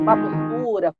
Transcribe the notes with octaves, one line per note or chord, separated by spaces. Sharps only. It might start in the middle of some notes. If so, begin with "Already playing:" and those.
Already playing: D#3
G#3
D#3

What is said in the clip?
má postura,